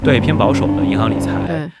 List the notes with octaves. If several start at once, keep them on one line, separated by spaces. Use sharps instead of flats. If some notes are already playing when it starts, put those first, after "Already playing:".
G2 D3 C4
A#3
A#3
D4
C#4
D4
C#4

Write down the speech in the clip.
对，偏保守的银行理财。